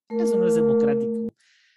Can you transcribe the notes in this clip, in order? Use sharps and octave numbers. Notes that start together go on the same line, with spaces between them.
A3 A#4